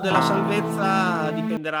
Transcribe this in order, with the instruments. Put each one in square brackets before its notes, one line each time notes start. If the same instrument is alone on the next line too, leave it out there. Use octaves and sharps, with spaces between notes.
[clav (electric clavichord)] G#2 C3 [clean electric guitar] E3 [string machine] A3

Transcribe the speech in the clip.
della salvezza dipenderà